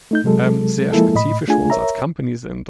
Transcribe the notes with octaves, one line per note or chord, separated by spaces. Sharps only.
A3 D#4 G6
C3 F#3 G#3 A4
F3 G#3 A#3 E4 G#4 A4
A2 D#5 B5
A3 D4 F4 G#4 G#5
A#4 C#5 E5 A#5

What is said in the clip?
ähm, sehr spezifisch für uns als Company sind.